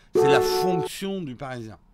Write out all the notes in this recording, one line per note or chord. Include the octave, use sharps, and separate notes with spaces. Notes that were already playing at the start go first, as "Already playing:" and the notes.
F#4 A4